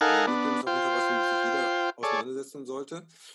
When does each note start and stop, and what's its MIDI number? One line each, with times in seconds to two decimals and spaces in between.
0.01 0.26 63
0.01 0.26 69
0.01 0.26 70
0.01 0.26 77
0.01 0.26 78
0.01 0.26 80
0.27 0.61 59
0.27 0.61 62
0.67 1.90 65
0.67 1.90 72
0.67 1.90 79
2.03 2.21 68
2.03 2.21 69
2.03 2.21 73
2.03 2.21 74